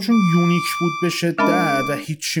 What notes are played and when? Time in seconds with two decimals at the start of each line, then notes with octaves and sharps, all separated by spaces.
0.11 D6
1.38 G#3 C#4 D4 A#4 D#5 B5 D6